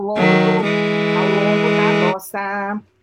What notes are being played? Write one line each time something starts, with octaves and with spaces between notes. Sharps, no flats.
D#3 F#3
E3 G#3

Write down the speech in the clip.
longo, do, ao longo da, nossa,